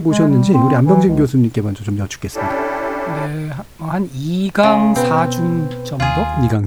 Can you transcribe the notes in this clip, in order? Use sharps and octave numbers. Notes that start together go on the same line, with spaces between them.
G#3
G3
C4
E3
C#2
C#4 D4 E4 G4 A4
C#3
B2 B3 C4 B4
D#2 F4 G#4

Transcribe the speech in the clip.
보셨는지 우리 안병진 교수님께 먼저 좀 여쭙겠습니다. 네, 한 2강 4중 정도? 2강